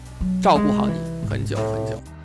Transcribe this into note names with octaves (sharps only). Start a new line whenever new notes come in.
F#3
G#3
E3
G#2
A2